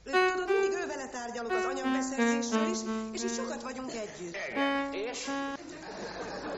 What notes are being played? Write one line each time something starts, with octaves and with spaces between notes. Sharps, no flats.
F#4
G4
F#4
C4
A#3
A3
A3
A#3
C#4
C#4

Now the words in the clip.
Tudod, mindig ő vele tárgyalok az anyagbeszerzésről is, és így sokat vagyunk együtt. Igen. És?